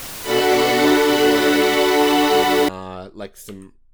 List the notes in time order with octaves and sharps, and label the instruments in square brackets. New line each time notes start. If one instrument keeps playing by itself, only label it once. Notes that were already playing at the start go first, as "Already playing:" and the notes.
[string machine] D4 F#4 A4 F#5 B5